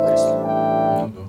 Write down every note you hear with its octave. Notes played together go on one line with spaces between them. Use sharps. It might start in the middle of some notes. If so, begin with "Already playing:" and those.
Already playing: A1 A2 E3 G3 D4 C5 E5
E5 G5